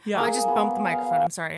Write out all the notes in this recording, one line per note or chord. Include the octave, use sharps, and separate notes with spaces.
A#3 G#4
B3
F5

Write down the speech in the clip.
Yeah. Oh, I just bumped the microphone. I'm sorry.